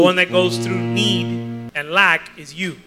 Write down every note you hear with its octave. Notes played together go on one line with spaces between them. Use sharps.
A#2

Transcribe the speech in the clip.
one that goes through need and lack is you.